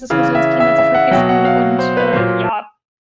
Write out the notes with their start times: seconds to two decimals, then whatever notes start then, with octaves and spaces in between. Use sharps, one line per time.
0.10 C#3 E3 F5
0.35 E5
0.60 E5
0.78 E5
0.95 F#5
1.11 F#3 G5
1.16 B2
1.29 F#5
1.45 F5
1.79 C5
1.97 B4
2.13 A#2 F#3 C5